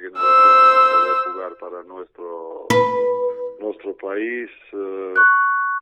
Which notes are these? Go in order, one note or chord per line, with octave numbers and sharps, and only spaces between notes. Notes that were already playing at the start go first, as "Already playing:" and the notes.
C5 E6
B4
C#6 F#6